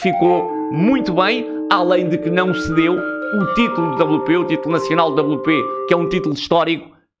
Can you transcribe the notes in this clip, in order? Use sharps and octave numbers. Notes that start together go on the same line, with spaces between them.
F5
G5
A4 A5
D#4
D#4
D5
A4
D#4
D#4
D5
A4
D#4 F6
D#4 D#6
D5 F6
C5 F6
D6
C5
A#5
G4
A5
G4 A#5
C5
C5
G4 C6
G4
C5
C5 D6
G4
G4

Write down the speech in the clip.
ficou muito bem, além de que não se deu o título do WP, o título nacional do WP, que é um título histórico,